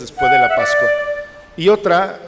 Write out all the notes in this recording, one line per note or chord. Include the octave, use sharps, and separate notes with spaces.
F#5
E5
D5
D5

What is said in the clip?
después de la Pascua. Y otra,